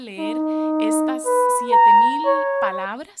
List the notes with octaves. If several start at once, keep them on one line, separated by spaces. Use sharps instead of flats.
D#4
B4
A#5
C#5